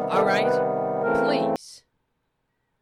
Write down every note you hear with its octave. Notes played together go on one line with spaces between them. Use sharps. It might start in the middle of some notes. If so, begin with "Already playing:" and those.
Already playing: C3 D#3 G3 B3
A4
B4
C#3 E3 A3 C4 A#4